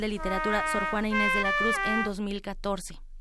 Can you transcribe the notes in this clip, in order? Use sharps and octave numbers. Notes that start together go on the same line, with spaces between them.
D#4
C5
D5
G4